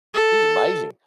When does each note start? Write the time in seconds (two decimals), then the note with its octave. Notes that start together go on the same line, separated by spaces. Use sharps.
0.15 A4